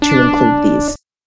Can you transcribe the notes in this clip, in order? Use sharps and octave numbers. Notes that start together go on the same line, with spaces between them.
D4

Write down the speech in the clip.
to include these.